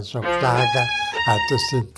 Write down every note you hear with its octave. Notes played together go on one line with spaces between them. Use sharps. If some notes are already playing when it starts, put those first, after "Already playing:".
F3
G#5
A#5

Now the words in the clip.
es noch Schlager, heute sind